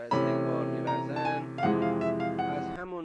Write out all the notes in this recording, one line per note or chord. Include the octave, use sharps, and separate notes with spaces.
C3 E3 A3 C#4 B5
A#5
A5
G#5
F5
F2 C3 E3 G#3 F#5
F5
E5
F5
F#5